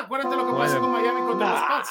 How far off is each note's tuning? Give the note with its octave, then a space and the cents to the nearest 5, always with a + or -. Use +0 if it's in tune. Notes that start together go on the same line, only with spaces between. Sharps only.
B3 +35 F4 +0